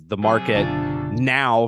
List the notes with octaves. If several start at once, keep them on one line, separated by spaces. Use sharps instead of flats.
C3 F#3 G#4
F#1 B2 D3 D4 F4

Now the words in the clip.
the market now